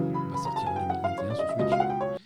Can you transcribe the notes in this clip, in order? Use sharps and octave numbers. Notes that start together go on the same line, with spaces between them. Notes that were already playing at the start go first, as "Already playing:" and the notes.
Already playing: F#2 C#3 E3
B5
B5
A#5
A5
G#5
G5
F#5
F5
C#5
D5
D#5
E5
C#2 B2 D#5
F5
F#5
G5
C#5